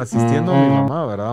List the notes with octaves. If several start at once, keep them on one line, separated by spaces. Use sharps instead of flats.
A#2
C#3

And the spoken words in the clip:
Asistiendo a mi mamá, ¿verdad?